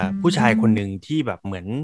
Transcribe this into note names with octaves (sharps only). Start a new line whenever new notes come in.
G3
A3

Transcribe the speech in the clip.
ผู้ชายคนหนึ่งที่แบบเหมือน